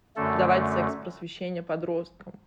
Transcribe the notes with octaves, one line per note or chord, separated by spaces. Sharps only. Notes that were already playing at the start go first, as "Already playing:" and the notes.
F#2 D3 A3 A4